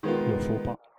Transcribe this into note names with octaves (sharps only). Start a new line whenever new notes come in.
D#3 G#3 B3 F4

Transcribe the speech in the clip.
有福报。